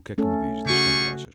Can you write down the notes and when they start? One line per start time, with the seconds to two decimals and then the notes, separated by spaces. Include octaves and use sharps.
0.18 A3 C#4 A4
0.66 C#3 G3 F#4 G#4 C#6